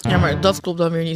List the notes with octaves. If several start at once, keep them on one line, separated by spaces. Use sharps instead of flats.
A#2
D3
F#2
D3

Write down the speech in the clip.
Ja, maar dat klopt dan weer niet.